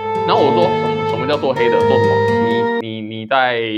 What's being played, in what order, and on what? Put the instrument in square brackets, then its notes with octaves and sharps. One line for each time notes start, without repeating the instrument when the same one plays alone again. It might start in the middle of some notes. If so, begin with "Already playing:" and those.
Already playing: [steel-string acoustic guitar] G#2 [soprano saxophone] A4
[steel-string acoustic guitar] G3
A#3
D#3
G#2
G3
A#3
[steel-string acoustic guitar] D#3 [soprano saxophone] A#4
[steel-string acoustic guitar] G#2
G3
A#3
G3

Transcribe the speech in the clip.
然后我说什么什么叫做黑的？做什么？你你你在